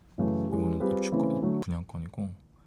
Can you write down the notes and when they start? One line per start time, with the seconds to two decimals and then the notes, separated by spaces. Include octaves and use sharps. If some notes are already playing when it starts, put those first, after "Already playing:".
0.18 F#2 C#3 E3 A3
0.49 E3 G#3 C#4 E4 G4
0.80 G3 C4 F4 G#4 B4
1.11 C#3 E3 A3 C4 E4
1.42 D3 F#3 A3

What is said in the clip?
요거는 입주권 분양권이고